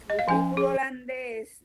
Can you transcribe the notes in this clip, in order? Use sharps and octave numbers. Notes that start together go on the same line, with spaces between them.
D#5
F5
F3 C#4 G#5
G#4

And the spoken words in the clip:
currículo holandés